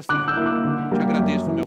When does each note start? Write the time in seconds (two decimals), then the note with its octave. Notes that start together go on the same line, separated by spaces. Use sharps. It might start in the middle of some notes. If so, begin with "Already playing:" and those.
0.09 D3 D6 F#6
0.28 E6 G6
0.37 A#3 E4
0.46 D6 F#6
0.64 D3
0.91 G3 A#3
1.19 F#2
1.46 E3